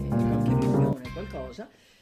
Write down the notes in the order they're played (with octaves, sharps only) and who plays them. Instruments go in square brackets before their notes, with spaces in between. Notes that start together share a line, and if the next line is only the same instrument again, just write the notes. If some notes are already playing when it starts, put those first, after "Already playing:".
Already playing: [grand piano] C#2
[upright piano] A#2 [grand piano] G3
[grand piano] D3
[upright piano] C3 [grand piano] A#3
[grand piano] G3
[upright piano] C#3